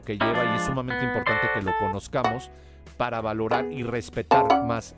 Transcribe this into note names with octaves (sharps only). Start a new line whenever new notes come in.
C#4 D#4 E4 G4
F3 G#3 D4 F4 D5
B3
F#4 A4 C5 D5 C6
A4
F#4
B3 G#4
C#3 C5 A5
C#4 D5 F#5